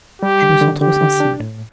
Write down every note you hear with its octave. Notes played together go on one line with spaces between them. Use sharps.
G3 G4
D3
D3
D3 G4
D3
D4
A2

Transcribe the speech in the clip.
Je me sens trop sensible,